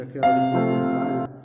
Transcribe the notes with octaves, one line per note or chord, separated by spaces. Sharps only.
C3 F5
F3 A3 C4
C3